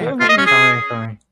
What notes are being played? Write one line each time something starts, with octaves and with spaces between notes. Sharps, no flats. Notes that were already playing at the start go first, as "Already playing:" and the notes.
F4
D#5
C#4
G#4